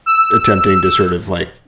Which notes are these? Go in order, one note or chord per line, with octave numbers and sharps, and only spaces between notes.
E6